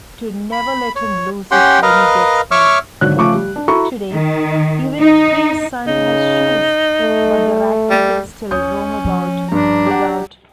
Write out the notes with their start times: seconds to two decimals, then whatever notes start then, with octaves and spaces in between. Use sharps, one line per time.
0.52 B5
0.96 C#5
1.51 C#4 G4 F#5 G5 C6
1.82 A#4 B4 D#5 F5
2.51 C#5 E5 C#6 D6 E6 F6
3.01 G#1 D3 F#3 D4 C#5 F#6
3.17 C#3 F3 A3 C#6 D6
3.34 G3
3.56 D4
3.68 E4 F#4 A4 A#5 C#6
4.11 D#3
5.00 D#4
5.87 C#3 D#4
7.01 A3
7.90 G3
8.51 D#2 C#4 C#5 D#6 G6
9.04 F3
9.52 G2 D4 A#5
9.87 G4 D5 F#5